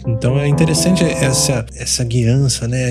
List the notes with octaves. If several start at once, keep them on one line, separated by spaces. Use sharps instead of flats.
C4
D3
E2
E4
C4
D3